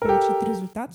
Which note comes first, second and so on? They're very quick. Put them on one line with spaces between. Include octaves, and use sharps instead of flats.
A#4 A4 G4